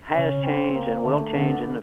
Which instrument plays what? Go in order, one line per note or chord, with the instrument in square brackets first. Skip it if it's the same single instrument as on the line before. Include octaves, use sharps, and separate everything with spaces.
[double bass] C#3 [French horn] C#4
[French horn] C4
A#3
[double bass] D3 [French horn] A3
[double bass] D3 [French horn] B3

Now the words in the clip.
has changed, and will change in the